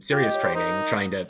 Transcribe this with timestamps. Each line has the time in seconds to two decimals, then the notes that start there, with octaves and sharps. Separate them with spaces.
0.12 F4 G4
0.23 D#5
0.34 C#5
0.45 C5
0.55 D#4 A#4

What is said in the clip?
serious training trying to